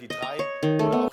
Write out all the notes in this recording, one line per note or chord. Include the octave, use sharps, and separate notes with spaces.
D#5
A#5
C#5
D#3
A3
B3